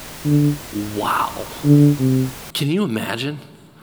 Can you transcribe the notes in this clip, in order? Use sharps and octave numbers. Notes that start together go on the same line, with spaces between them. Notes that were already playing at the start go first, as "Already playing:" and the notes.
D3
D3
C3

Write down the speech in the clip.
Wow. Can you imagine?